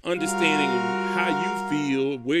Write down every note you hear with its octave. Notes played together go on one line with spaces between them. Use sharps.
G3 F4 F#4 A#4 F5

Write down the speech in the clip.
understanding of how you feel, where